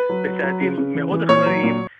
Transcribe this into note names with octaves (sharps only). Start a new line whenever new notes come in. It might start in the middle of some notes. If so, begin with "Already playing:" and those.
Already playing: B4
F#3
F#3
F#3
C#3
C#3
E3
E3
A#2 C#5
F#3
A#2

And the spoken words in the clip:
בצעדים מאוד אחראיים,